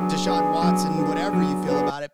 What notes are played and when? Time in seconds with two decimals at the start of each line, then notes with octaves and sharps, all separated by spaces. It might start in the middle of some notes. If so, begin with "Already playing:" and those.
Already playing: F#3 B3 D4 G#4
0.26 B3 D4 G#4
0.62 F#3
0.98 B3 D4 G#4
1.33 F#3
1.68 B3 D4 G#4